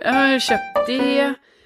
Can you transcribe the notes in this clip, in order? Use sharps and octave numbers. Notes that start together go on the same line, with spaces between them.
G5
G5
D5
B3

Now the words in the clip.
Jag har köpt det